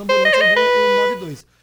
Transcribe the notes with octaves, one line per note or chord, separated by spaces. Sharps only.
C5
D#5
C5
D#5
B4